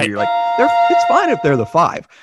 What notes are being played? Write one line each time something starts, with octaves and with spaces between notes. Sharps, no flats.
F5 A#5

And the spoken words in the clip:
where you're like, they're it's fine if they're the five.